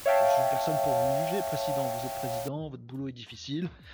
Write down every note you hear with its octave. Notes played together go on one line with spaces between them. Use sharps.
C#5 E5 F5 G5 A5